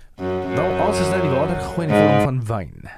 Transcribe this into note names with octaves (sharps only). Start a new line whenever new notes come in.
F#2
F#2
G#2